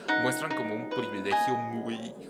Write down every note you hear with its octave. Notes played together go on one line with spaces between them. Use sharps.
D#4 F#5
D#4
B4
D#5 G#5